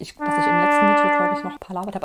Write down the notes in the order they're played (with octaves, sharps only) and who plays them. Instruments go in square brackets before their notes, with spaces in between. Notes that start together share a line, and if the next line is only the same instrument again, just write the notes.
[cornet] D4